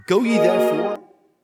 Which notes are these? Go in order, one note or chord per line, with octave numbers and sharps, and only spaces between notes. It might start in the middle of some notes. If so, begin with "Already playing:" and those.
A#3 F#4 G#4 A#4 D#5